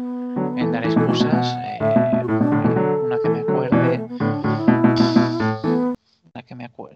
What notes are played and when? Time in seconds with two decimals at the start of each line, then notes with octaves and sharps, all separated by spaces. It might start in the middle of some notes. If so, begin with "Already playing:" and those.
Already playing: B3
0.36 D3 F#3
0.60 E3 A3
0.84 E3 A3 E4
0.96 B2 E3 A4
1.08 B2 E3 F#4
1.20 B2
1.32 B2 F#5
1.80 A2 D3 E5
1.96 B2
2.13 B2
2.23 F#4
2.28 A2 E4
2.40 B2 D4
2.52 A2 D3
2.64 B2 E3 A4
2.76 D3 F#3
3.24 E3 A3
3.48 D3 F#3
3.65 B4
3.72 B2 E3 D5
3.84 B4
3.96 A3
4.08 B3
4.20 A2 D3 B3
4.32 D4
4.44 A2 D3 F#4
4.56 E4
4.68 B2
4.84 B2
5.00 B2
5.16 B2
5.40 A2
5.64 E3 A3 B3